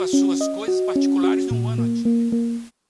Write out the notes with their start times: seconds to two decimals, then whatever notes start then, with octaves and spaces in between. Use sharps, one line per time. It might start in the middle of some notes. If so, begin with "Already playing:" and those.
Already playing: F#4
0.13 C#4
0.41 D#5
0.68 F#4
0.96 C#4
1.23 F#4
1.51 A#2
1.78 A#3
2.05 A#3
2.32 A#3